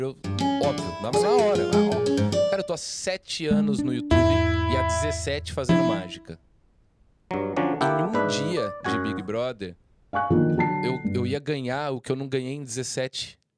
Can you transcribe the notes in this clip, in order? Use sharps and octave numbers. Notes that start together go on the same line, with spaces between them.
G2
C#4
D3
E4
G#4
F#4
F4
G#3
A#2
C#4
G#2
D5
G#3
D4
E2 G#2 E4
F3 D4 E4
G2 F#3
D3 F3 F#3 C#4 D4
A#3 E4 G4 A4 F#5
G#2 D4 B4 E5
D5
F#2 F#4 F#5 G#5
F5 G#5 C#6 F#6
D3 D#3 F3 F#3 A#3 D#4
D3 F#3 A5 C7
G2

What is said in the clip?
Eu, óbvio, na, na certeza. hora. Ah, ó. Cara, eu tô há 7 anos no YouTube e há 17 fazendo mágica. Em um dia de Big Brother, eu, eu ia ganhar o que eu não ganhei em 17.